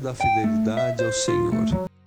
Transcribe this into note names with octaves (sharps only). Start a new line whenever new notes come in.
G5
A3
E5
C5
F4
A3
F#3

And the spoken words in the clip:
da fidelidade ao Senhor,